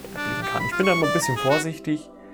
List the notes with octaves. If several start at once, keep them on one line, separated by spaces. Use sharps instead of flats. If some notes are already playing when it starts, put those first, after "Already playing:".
D4
G4
B5
F4
C#6
D5
A#5
G#4
F#4